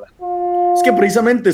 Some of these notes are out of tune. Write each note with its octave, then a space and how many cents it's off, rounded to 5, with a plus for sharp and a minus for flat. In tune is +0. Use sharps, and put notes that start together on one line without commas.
F4 +20